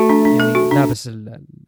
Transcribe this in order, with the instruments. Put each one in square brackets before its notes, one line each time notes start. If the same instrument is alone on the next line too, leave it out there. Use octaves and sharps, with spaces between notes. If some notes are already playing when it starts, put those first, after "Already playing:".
Already playing: [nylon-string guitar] A3 [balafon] F#4
[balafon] D4
D4
A4
F#4
D4